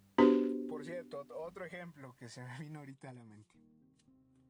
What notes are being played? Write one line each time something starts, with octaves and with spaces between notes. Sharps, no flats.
B3 D4 F#4 G4 B4 C5